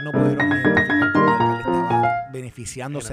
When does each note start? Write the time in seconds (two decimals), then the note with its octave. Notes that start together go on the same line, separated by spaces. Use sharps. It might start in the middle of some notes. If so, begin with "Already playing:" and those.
Already playing: G#6
0.14 C3 G3 A#3 D4
0.39 G2 A#6
0.51 G#6
0.64 D#3 G3 A#3 G#6
0.77 A#6
0.89 G2 G#6
1.02 F6
1.15 D#3 G3 A#3 C6
1.28 A#5
1.40 A#2 A#5
1.65 F3 C4
1.90 A#2 G#5
2.03 F5